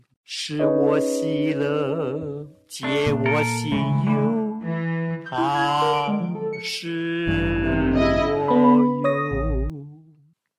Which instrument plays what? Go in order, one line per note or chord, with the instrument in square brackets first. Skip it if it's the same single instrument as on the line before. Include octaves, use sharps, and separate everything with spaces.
[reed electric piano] C#4 D#4 G#4 B4 C#5 D#5
[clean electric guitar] A3 D4
[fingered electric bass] A#2 A#3
[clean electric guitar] A4 A#4
[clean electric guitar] A2 E3 [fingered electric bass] C#3 G#3
[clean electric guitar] D3 E3
[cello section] E3
[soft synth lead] G6
E4
G#6
C6
A#4
D7
G#3
F3
A4
C#7
[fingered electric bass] A1 G2
[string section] C3
E4 D#5
[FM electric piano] B3 B5
C#5 D#6 A#6
A1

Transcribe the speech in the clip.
使我喜乐，解我心忧，他是我有。